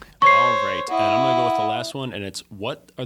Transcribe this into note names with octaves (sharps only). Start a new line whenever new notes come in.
C5 C#5 C#6 C7
E4 D#5 F#5